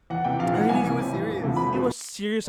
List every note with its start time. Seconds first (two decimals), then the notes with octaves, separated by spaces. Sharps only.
0.10 E2 F#5
0.24 C3 E3 G5
0.39 A#1 F5
0.55 G#2 E3 F#5
0.69 C2 G#5
0.83 C3 E3
0.98 B1
1.12 A2 E3
1.27 E1
1.42 D2 C3 F3
1.56 E1 B5
1.75 B2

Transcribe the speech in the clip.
I really, He was serious. he was serious.